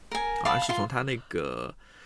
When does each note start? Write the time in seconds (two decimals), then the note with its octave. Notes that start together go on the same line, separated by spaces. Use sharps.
0.11 A#4 G#5
0.45 F5 A5 B5
0.69 F4 C6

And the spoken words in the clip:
好像是从她那个